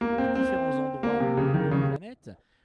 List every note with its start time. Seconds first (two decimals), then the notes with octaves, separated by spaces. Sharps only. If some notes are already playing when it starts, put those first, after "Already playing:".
0.01 A#3
0.18 C4
0.35 C4
1.03 A#3
1.20 C3
1.37 C#3
1.54 D#3
1.71 C#3